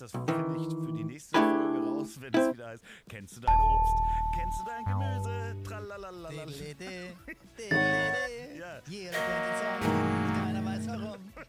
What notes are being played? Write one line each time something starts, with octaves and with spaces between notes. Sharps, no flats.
B1
D#3 E3
A3 D4 E4 G4 G#4 B4
C4 E4
D#1 A5
G2
G#1 C#5 F#5 A6
F#3 A#3 D#5
G2 B2 D#3 E3 A3 G#4